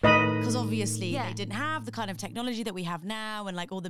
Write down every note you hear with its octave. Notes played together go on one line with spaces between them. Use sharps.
A2 D#3 B4 D#5 B5